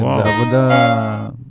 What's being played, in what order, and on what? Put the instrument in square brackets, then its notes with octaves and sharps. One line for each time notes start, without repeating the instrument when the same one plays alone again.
[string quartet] D#4 [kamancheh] D#5
[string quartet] C#4 [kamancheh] F5